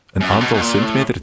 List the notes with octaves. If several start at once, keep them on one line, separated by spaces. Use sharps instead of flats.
F#2
B2
B2
A#2
A2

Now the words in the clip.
een aantal centimeter